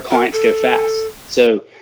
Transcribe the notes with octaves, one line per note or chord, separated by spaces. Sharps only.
A#4
A4